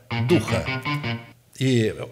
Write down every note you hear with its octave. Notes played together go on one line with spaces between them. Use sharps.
A#2
A2
A#2
C3
D3
A#2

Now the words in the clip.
духа. И